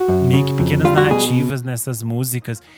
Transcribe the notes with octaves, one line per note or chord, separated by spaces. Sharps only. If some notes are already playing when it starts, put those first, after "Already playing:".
Already playing: F#4
F#2
C#3
F2
G3 F4
F#4
B2 G#4